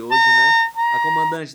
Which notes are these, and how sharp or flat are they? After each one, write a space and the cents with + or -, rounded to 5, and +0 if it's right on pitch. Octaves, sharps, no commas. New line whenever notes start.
A#5 -30
A#5 +20